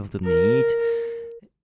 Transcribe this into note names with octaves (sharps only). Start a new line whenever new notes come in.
A#4